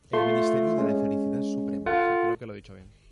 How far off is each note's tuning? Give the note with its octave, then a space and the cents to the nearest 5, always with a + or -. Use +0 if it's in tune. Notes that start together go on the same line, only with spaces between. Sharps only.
A3 +0 F4 +0 C6 +10
G#3 +0 C#4 +0
F4 +0 A4 +30 F#5 +20